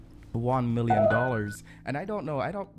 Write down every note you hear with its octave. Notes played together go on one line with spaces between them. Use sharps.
F#5
E5
D#5
F#6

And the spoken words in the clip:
$1 million. And I don't know, I don't.